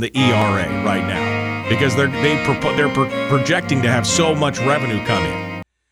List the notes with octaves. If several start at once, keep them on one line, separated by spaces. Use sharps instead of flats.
G#2 G3 C4 D#4 G#4
G2 G3 A#3 C#4
G#2 D#3 A#3 D#4 A#4
G2 F3 C4 D#4 C5
F2 D#3 A#3 D#4 A#4
C3 G3 C4 A#4
A#2 G#3 C#4 C#5
G#2 F3 A#3
F2 C#3 G3 C5
A#2 G#3 D#4 C5
G2 F3 C4 D#4 A#4